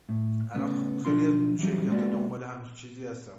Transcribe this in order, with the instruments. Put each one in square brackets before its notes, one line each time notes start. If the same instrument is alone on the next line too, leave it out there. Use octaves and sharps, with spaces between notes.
[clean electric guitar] A2
C#3 A3 B3
B1 E2 F3 D4 F4 C6
E3 F#3 G3 D#4
G#3 A#3 B3 F#4 D5